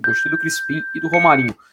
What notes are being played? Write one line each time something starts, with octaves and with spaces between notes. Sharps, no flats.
G6
C#7